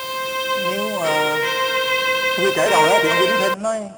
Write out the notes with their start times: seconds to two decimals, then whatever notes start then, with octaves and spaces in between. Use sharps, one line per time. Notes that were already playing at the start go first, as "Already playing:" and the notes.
Already playing: C5
1.04 A#4
1.45 C5
2.66 A#4
3.06 C5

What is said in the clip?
nếu uh, sau khi kể đầu đó thì ông kia đứng thinh nói